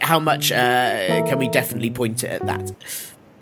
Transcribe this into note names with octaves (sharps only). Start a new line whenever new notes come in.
E6
D3
F#4
E3 A#3 A4 A#4 E5 A#5
B2
G2 F#4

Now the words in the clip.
How much uh, can we definitely point it at that?